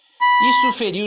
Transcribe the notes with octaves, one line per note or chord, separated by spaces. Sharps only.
B5